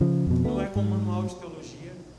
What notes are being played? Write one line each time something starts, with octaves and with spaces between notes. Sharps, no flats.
C#3 F3
F2 B2
D2 A3 B3
G#2